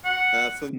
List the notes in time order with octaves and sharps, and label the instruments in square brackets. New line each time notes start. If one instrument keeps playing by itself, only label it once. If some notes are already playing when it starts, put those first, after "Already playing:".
[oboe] F#5